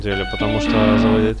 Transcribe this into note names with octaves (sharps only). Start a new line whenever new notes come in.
F#5
D4
C#3 A#3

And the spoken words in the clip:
деле, потому что заводить